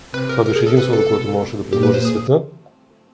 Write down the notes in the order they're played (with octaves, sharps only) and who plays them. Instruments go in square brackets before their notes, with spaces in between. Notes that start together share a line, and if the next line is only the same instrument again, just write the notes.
[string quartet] C3 [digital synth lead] B4
[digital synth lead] A#4
A#4
G#4
A4
[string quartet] C3 [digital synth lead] B4
[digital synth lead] A4
[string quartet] B2
[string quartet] A#2 [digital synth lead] G4
[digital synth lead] B4
C5
G#4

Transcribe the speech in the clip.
Това беше единственото, което можеше да предложи света